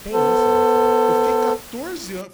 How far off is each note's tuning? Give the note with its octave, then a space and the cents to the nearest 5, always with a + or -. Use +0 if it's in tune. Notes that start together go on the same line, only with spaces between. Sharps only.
B3 +0 A4 +25 C5 +0